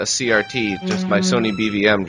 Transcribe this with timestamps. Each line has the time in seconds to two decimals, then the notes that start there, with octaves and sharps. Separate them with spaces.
0.22 G5
0.80 F#3
1.40 E6